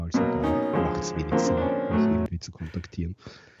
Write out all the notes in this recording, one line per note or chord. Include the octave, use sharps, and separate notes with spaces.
B2 F#3 A#3
C#4 D#4
D3 F3 G#3
D3 F3 A#3 C4
C4
D4
C#4
A2 F#3 A3